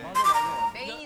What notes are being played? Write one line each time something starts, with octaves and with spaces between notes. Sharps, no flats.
C6
D6
A#5